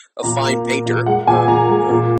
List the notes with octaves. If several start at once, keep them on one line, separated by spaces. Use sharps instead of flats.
A#2 A#5
A#3
A#3
A#2
G#3 F#5
A#2 G#5
A#2 A#5
G#3
A#2